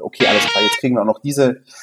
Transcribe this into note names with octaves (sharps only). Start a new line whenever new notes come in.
A#3 C#4
A#4